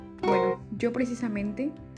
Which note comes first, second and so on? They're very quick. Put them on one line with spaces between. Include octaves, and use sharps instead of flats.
F#4 A#4 C5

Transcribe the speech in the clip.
Bueno, yo precisamente